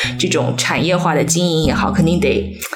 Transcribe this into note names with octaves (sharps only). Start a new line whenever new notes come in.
B2
E3
D#2 G3 A#3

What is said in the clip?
这种产业化的经营也好，肯定得